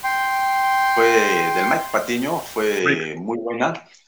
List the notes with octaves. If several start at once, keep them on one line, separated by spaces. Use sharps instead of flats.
G5 C6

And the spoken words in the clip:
fue del Mike Patiño, fue muy buena.